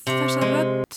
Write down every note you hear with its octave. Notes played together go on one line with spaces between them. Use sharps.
C3
G#3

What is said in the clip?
þessa rödd